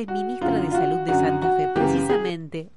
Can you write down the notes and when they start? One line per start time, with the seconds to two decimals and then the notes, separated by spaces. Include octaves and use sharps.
0.08 F#4
0.41 F#2 D3 F4
0.71 F4
0.75 F#4
1.08 F#2 D3 F#4
1.42 F#4
1.76 F#2 C#3 E3 G4
2.09 G#4